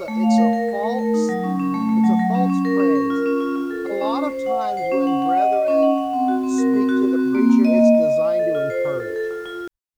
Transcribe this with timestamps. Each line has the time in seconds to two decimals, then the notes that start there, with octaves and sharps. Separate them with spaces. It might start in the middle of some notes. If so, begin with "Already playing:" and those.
Already playing: C#5
0.08 A3
0.23 F5
0.38 A#4
0.53 A#4
0.68 A#4
0.83 A3
0.99 A#4
1.14 D#4
1.29 F#3
1.44 C#4
1.59 C#4
1.74 A3
1.89 A3
2.04 F#3
2.19 F#3
2.35 C#4
2.50 C#4
2.65 A#4
2.80 C#4
2.95 A#4
3.10 F4
3.26 C#4
3.40 F4
3.56 F4
3.71 A4
3.86 C5
4.01 C#4
4.16 C5
4.32 C5
4.46 F#5
4.61 F#5
4.77 C5
4.92 C#4
5.07 F#5
5.22 F#5
5.38 D#5
5.53 D#5
5.68 C#4
5.83 F#5
5.98 F#5
6.13 C4
6.28 F#4
6.43 C4
6.58 A#4
6.74 C4
6.89 F#4
7.03 C4
7.19 C4
7.35 A#3
7.50 A#3
7.65 D#5
7.79 D#5
7.95 D#5
8.10 D#5
8.25 D#5
8.39 A4
8.55 F4
8.70 C5
8.85 F4
9.00 A4
9.16 A4
9.31 F4
9.46 F4